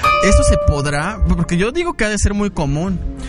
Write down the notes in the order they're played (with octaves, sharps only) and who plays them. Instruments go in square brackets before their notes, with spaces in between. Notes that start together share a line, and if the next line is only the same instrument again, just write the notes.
[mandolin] D5 D#6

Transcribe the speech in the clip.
¿Eso se podrá? Porque yo digo que ha de ser muy común.